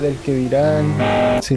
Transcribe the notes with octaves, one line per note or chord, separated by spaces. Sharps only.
G#2 D#3 F#3
B2 G4 G#4 D#5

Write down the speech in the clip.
del que dirán, si